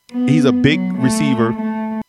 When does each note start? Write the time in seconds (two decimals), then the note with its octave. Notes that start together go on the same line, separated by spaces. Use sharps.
0.11 B3
0.69 F#3
0.98 A3
1.55 A3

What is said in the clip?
he's a big receiver